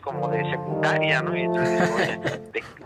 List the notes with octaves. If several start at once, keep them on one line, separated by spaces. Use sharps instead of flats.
D3 F3
D#3 G3
F3 A3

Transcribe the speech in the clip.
como de secundaria, ¿no? Y entonces, oye, ¿de,